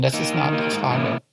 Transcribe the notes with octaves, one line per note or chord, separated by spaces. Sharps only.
A#3 D#4
D#3
A#3 D#4
G#2
E3 A#3 C#4 E4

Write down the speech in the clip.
Das ist eine andere Frage.